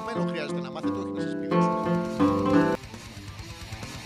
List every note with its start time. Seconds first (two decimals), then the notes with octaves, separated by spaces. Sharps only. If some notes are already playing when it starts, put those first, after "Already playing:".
Already playing: A3 C4
0.15 F3
0.49 F3
0.83 G2
1.17 E3
1.51 F3 A3
1.86 F3
2.20 G2 C4
2.46 C4
2.53 E3 D4